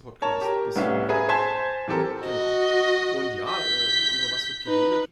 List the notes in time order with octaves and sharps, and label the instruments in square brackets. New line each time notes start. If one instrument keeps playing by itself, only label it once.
[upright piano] A#4 C#5 A5
G4 A#4
C2 A2 B3 C#4 E5 F5
G#4 B4 E5 A#5
C5 G#5 A5 C6 G#6 B6
E3 C4 G4 A4 A#4
[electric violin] F#4 D#5
G6 B6
D#4 B4